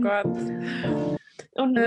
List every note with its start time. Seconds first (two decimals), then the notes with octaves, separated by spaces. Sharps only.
0.24 F3 A#3 F4
0.83 D3 F3 A3 D#4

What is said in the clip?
Gott. Und äh.